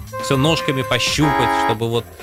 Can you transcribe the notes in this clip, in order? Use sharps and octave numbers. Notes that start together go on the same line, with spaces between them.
C5
C#4 E4 G#4 G5 A#5 C#6